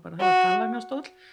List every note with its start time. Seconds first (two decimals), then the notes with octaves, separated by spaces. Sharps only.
0.21 F#4